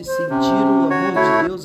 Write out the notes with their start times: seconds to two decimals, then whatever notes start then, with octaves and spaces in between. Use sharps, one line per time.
0.07 C5
0.30 C3 C#4
0.90 F#4 C#5
1.16 A3 E4 F#4 C#5